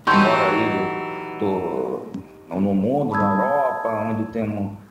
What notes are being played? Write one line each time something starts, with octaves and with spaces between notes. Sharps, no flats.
E3 F#3 D#4 G4 A4 C6 C#6 G6
A5 B5 D#6 E6 G#6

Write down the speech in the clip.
fora aí do, do no mundo, na Europa, onde tem um,